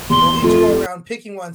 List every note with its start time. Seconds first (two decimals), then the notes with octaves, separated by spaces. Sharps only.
0.10 E2 C6
0.42 F2 A3 F4